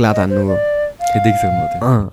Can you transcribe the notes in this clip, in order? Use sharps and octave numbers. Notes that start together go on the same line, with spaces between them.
D#5
C5
D5
F5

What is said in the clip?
लात हान्नु भयो ए देखिसक्नु भएको थियो। अँ